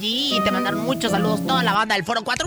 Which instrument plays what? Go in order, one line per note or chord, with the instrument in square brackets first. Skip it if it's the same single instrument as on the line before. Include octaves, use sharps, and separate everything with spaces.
[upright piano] C4
[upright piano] G3 [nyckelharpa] D#5
[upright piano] B3
E3
E3
[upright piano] F3 [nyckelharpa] D5
[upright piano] C#3
F3